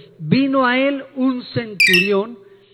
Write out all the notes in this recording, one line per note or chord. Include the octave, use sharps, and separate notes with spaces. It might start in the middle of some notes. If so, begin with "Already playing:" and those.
D7
A#6
E7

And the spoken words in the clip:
Vino a él un centurión,